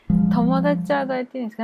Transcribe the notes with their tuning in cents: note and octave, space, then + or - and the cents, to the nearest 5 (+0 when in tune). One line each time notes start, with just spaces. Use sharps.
F3 +0 G#3 -35